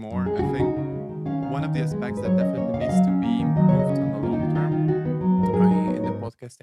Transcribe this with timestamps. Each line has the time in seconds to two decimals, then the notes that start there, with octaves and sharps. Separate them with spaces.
0.11 F#2
0.26 G#3 G#4
0.39 F#4
0.43 C#3 G#4
0.60 D#4 F#4
0.76 C#3
0.93 G#3
1.09 D#3
1.26 C#4 F5
1.42 D#3 F5
1.59 D#3
1.75 B3
1.91 G#3
2.09 G#2
2.17 B4
2.25 F#3 C#5
2.40 C#4 D#5
2.57 A#3 C#5
2.74 C#3 F5
2.81 D#5
2.89 F#3 F5
3.07 C#4
3.23 A#3
3.39 D#3
3.56 F#3 D#5
3.69 C#3 C#5
3.79 D#5
3.90 C#4
4.06 C#3
4.23 A#3 F4
4.33 D#4
4.39 D#3 F4
4.55 D#4 F4
4.72 D#3 F4
4.88 D#3 F#4
5.05 B3
5.21 F#3
5.38 G#2
5.43 A#4
5.54 F#3 G#4
5.71 D#4 A#4
5.87 B3 C#5
6.03 G#2 A#4